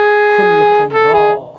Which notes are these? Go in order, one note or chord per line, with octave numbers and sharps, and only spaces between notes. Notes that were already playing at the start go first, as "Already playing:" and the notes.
Already playing: G#4
A4
G#4